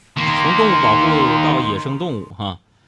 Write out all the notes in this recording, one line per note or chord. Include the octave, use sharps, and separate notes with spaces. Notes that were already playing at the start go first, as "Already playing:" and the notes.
D#3 A#3 C6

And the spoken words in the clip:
从动物保护到野生动物哈，